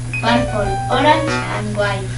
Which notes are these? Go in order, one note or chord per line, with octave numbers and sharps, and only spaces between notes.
D#7
D5
F#5
G5
B4
C#5
B2
B1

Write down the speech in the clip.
purple, orange and white.